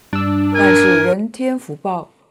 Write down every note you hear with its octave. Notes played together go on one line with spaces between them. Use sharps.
G2 D4 E6
A#4 G#5